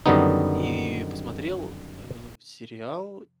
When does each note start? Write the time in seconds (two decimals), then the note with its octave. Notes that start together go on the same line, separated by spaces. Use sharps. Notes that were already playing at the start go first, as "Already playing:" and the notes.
0.06 F#2 D3 D#3 G3 B3 D#4